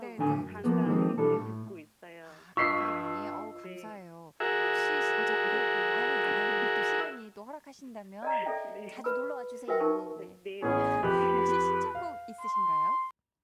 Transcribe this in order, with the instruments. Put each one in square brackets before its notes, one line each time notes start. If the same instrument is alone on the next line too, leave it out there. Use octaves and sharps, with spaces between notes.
[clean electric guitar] A2 D3 D4 G#5
F#2
F3 A#3 B3
D#3 F3 G#3 A#3 C4
B1 E3 G3 D4 A4
A2
[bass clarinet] G2 [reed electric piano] F4 D#5 [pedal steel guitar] C#6 [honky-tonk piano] E6 B6 C7
[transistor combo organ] F#4 G#4 A#4 E5
[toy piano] D5 D#5 A#5
A4 D5 E5 G5
B4 B5 E6
F#4 A#4 B4 E5 G5
D#4 A#4 A5 C#6
[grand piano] A1 B3 C#4 [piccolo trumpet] G#4
[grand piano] F2 G4 F#6 [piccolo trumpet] B4
[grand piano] F5
[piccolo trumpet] C6